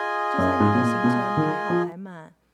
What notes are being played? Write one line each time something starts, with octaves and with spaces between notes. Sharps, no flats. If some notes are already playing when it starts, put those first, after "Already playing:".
Already playing: F4 G#4 D#5 G#5
F#2
G#2
B2
A#2
B2
D#3
F3